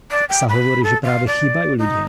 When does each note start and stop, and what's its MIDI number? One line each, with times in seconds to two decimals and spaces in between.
0.10 0.24 74
0.29 0.43 79
0.49 0.80 83
0.83 0.97 69
1.03 1.23 77
1.26 1.73 74
1.78 2.01 63